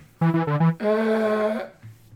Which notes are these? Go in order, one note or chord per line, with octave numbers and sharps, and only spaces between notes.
E3
E3
D3
E3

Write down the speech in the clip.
É...